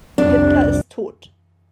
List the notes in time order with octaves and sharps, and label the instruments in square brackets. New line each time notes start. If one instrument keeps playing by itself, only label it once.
[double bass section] C2 F2 C3 [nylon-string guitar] D4